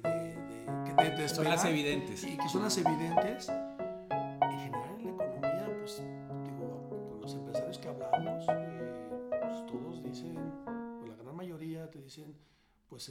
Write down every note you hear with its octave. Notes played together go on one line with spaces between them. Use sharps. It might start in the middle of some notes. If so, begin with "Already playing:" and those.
E3 E5
C#4
C#3
G#3 D#5 F#5
E3
E5 G#5
C#4
F#3
C#4
G#5 B5
B2
A#3 F#5 A#5
G#5
F#3 D#5 F#5
C#4 E5
F#3 E5
C#3 E5 G#5
C#3 F#5 A#5
B3 G#5 B5
F#3
D#5
C#3
E5
G#3
C#3
C#3
B3
G#3
C#3
B3 D#5
B3
E5
E3 F#5
E5
E3 D#5 F#5
B3
B3
D#5
A#3 E5
B2
B2
C#4
A#3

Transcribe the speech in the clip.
de, de Son las evidentes. Y que son las evidentes. en general en la economía, pues digo, con los empresarios que hablamos, eh, pues, todos dicen, pues la gran mayoría te dicen, pues